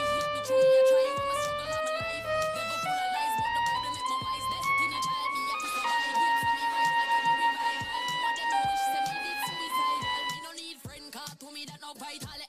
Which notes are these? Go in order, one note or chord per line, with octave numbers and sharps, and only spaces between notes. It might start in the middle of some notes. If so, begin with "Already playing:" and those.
Already playing: D5
C5
C#5
D5
D#5
E5
D#5
E5
F#5
A5
A#5
B5
C6
C#6
C6
C#6
D#6
A#5
A#5
A#5
A#5
B5
A#5
G5
G#5
B5
C6
B5